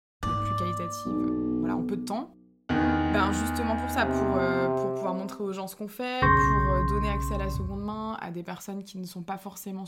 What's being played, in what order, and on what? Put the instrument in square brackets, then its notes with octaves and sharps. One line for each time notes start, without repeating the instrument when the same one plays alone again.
[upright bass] G#2 A#3 [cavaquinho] D5
[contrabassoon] B1
[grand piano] E2 D#3
[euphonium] C3
[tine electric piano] B1 C#3 C6 C#6 G6 A#6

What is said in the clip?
le plus qualitatives, voilà, en peu de temps. Ben justement pour ça, pour, euh, pour pouvoir montrer aux gens ce qu'on fait, pour euh, donner accès à la seconde main à des personnes qui ne sont pas forcément